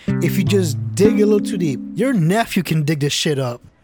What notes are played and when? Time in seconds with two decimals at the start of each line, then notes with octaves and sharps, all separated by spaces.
0.08 C3 G3
0.47 A2
1.05 G#3 B3 C#4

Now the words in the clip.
if you just dig a little too deep. Your nephew can dig this shit up.